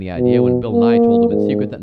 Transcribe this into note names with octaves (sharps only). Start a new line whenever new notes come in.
B2
A#3
G#2